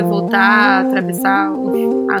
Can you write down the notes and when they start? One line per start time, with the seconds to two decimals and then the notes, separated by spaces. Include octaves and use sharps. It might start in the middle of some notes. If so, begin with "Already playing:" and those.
Already playing: F3 A#4
0.28 A#3
0.64 C4
1.01 F3
1.18 C4
1.36 D#4
1.55 C4
1.68 A#4
1.74 A#3 G4
1.92 C4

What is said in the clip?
e voltar, atravessar a